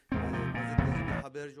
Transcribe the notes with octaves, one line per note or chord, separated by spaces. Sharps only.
D#2 G#2 C4
C3 F3
A#2
F#1 E2 C3 B3
A#2 E3
A1 F#2